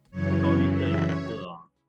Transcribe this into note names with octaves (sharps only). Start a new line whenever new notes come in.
F#2 C#3 E3 C#5
E5
C#5